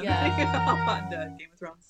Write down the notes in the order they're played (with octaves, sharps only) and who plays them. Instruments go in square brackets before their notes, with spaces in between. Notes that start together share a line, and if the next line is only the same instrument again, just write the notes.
[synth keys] F#2 E3 F#5 [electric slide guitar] A#4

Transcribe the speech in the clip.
Yeah. And like, on to Game of Thrones.